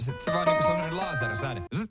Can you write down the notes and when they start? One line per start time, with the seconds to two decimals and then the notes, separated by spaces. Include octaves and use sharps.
0.09 B4
0.27 D5 D#5
0.46 D#4 D#5
0.64 D#4
0.82 B4
1.01 D#5 G5
1.21 F4
1.39 F4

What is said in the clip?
Se, se vaan niinku se on sellainen lasersäde.